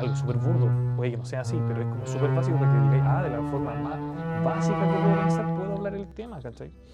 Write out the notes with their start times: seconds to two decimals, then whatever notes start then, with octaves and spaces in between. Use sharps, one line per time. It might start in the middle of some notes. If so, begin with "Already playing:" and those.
Already playing: C#3
0.33 B2
1.43 A#2
1.99 C3
2.52 C#3
3.09 D3
3.63 D3
4.17 E3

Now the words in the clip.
Algo súper burdo, puede que no sea así, pero es como súper básico para que digáis, ah, de la forma más básica que puedo pensar, puedo hablar el tema, ¿cachai?